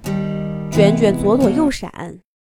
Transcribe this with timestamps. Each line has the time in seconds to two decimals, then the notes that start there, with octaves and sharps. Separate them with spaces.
0.04 D#2 D#3 G3
0.72 C3 E3 G#3 B3 E4
1.40 B2 F#3 A#3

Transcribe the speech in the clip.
卷卷左躲右闪，